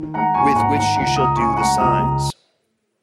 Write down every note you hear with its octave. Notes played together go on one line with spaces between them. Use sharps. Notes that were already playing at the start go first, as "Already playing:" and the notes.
Already playing: D#3
G#3 F#5 A#5
A#1 G#5 C#6
G#5
G#2 F#5 A#5
D#3 F#5 A#5
C#2 F#5 A#5
C#2 A#5 D#6
C#3 G#5 C#6
C#6
G#3 F#5 A#5
C#2 A#5 D#6
C#2